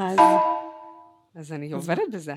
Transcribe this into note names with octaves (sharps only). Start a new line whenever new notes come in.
E4 D#5 F5 A5 B5